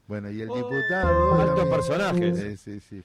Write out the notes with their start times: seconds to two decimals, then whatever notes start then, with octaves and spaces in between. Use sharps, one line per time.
0.71 A6
1.03 D#2 C5
1.31 E3
2.10 F3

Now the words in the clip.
Bueno, y el Oh, diputado... altos personajes. Eh, sí, sí.